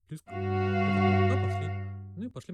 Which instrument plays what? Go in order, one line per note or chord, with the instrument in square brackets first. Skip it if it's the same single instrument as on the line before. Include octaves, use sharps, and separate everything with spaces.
[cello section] G2 F#4 F5